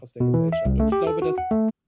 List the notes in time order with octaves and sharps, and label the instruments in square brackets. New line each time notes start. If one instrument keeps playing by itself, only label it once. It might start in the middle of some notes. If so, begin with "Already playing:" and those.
[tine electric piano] B2
E3
E5
C2
A3
G4
A4
F#4
F#5
A3